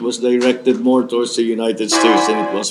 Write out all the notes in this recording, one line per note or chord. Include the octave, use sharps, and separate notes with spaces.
E4 F#4 C5 D5 G#5 B5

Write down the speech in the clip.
was directed more towards the United States than it was